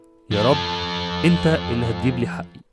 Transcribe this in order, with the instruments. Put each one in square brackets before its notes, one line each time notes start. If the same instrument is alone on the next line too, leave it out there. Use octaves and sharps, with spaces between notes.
[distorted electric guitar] F3 A4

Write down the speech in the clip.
يا رب أنت اللي هتجيب لي حقي